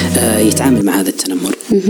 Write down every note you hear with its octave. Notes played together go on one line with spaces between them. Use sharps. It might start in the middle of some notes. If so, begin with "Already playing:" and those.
Already playing: F#2 F3 B3 B4 D#5
F#2 D#3 F#3 D4